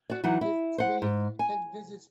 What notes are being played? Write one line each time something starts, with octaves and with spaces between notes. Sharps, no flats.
F#4 D5
E3 F#3 D#4 F#5
E4
C5 F#5
G#2
G#5